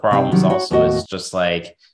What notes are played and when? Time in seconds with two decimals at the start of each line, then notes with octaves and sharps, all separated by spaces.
0.11 C3 C4 D#4
0.32 C3 D#3 F#3 G3 C4
0.50 F#4 C#5
0.71 D#2 A2 B3 F#4 D#5